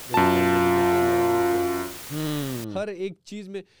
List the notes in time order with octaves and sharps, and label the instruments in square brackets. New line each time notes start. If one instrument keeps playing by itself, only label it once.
[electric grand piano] F#2 A5 [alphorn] F4